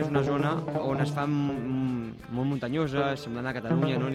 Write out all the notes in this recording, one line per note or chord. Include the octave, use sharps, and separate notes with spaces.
D#3
C#3
D3
D#3
E3
D3
D#3
C#3
D3
C#3
D3
E3
D#3
D3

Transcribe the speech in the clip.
és una zona on es fa molt muntanyosa, semblant a Catalunya, no? a